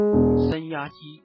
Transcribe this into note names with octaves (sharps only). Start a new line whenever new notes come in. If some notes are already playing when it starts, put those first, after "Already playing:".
Already playing: G#3
E1